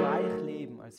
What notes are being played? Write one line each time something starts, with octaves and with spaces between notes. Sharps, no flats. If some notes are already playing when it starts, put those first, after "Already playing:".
Already playing: D#3 F#3 A3